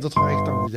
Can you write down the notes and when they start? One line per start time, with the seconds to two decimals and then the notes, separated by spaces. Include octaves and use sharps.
0.16 G1 C6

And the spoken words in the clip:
autre rectangle. Vous